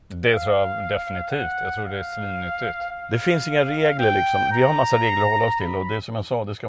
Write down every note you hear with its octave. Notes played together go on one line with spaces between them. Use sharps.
F5
F#5
F5
F5
G5
A#5
B5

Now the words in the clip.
Det tror jag definitivt. Jag tror det är svinnyttigt. Det finns inga regler liksom. Vi har massa regler att hålla oss till och det som jag sa, det ska